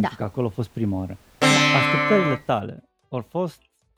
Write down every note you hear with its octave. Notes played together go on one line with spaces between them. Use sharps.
D3 C4